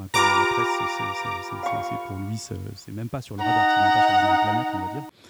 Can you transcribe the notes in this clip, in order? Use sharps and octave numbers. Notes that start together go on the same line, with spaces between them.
F4 G4 B4 A#5 D6
F5 C#6
D#4 F#5 A#5